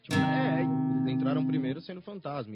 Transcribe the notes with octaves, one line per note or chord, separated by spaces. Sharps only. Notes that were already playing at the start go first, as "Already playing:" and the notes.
C3 D#3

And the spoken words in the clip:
Tipo, É, eles, eles entraram primeiro sendo fantasma.